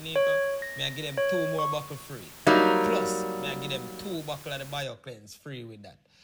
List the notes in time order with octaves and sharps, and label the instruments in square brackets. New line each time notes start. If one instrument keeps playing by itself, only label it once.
[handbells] C#5
A#6
C#5
C#6
[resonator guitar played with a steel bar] F#3 G3 A#3 D#4